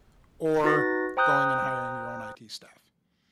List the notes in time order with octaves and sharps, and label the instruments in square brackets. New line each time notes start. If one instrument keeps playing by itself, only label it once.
[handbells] D#4 F#4 B4 A6 A#6
C5 G5 A#5 D#6 F#6 G6